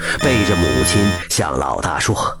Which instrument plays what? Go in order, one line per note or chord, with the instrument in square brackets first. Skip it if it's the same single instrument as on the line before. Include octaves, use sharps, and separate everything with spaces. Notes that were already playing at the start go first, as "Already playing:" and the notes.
[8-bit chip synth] F2 D#5 A6